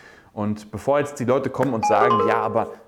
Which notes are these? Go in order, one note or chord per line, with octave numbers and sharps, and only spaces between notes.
G#5
C5
G#4
C6
A#4